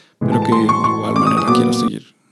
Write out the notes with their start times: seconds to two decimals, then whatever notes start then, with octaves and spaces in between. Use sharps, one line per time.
0.21 A2 E3 G#3
0.32 A5
0.42 A5
0.52 C6
0.69 C#6
0.84 C#6
1.16 D6
1.27 D#6
1.37 D#6
1.47 A#2 F#3 B3 D6